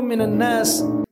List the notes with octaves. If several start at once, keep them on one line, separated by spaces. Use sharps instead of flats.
A#2 A3 C4 D4
D#4
F4
D#4
A#2 A3 D4 D#4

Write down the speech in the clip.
من الناس